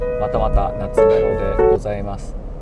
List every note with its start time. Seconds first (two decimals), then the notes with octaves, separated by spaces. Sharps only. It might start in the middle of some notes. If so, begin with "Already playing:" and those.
Already playing: B4 D#5
0.97 A4 C#5
1.59 F#4 A4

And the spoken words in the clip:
またまた夏メロでございます。